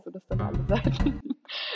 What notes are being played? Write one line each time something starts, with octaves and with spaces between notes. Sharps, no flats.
A#2
G#2
C3
C#3
C#3
A#3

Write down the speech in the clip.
sodass dann alle Seiten